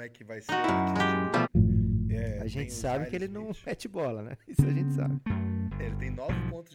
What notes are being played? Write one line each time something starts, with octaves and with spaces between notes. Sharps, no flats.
D#4 F#4
F#2 E4
G#3 G4
B2 F3 G3 A3
G#1 F#2 A2 F3
C#3 B3 C4
F#2 A3
G1
B1 G#2 C#3 F3